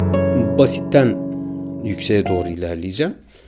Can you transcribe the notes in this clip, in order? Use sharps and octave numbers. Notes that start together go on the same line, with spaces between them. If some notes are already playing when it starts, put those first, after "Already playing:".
Already playing: F#2 C#3 E3 A3
C#5
F5